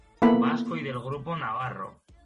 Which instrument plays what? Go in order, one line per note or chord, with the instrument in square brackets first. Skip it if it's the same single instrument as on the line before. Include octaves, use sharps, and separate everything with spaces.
[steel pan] A#3 B3 E4 A4 B5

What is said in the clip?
vasco y del grupo navarro.